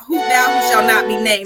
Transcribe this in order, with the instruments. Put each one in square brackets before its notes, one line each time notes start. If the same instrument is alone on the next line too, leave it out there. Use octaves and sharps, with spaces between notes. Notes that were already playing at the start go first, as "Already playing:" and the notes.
[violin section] B3 F#4 A4 F#5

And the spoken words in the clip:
who thou who shall not be named